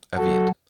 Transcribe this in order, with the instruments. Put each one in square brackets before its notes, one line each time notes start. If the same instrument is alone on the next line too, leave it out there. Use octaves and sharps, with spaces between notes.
[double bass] F#3 [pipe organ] F#4 A4